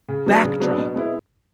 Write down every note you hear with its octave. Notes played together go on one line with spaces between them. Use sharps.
C#3
F#3 B3 D4
C#3
F#3 B3 D4
B2
G#3 B3 E4